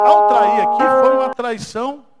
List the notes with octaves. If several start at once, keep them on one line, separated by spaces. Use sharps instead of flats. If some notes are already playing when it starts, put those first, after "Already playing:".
Already playing: G#3
A#3
C4